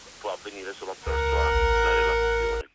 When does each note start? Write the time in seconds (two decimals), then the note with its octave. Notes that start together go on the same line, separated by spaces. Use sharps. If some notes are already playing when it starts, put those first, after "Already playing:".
1.07 C#2 A#4 F#5
1.52 A1